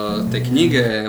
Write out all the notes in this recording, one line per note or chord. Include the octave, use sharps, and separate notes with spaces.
F#3 A3
B2
B3
B2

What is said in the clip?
te knjige,